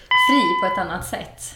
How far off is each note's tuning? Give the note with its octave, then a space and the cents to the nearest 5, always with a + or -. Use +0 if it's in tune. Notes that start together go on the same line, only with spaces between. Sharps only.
B5 +30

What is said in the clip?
fri på ett annat sätt.